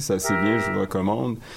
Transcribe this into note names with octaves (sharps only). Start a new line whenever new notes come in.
G4 A#4 E5